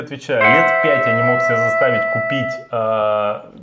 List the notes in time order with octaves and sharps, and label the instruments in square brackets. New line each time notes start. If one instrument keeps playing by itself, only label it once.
[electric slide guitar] C5 F#5 [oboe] E5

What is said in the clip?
отвечаю, лет пять я не мог себя заставить купить э,